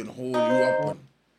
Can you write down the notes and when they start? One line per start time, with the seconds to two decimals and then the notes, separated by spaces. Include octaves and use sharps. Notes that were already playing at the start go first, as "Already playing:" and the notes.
0.34 D#4
0.49 C5
0.78 D3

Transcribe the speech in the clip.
and hold you up, and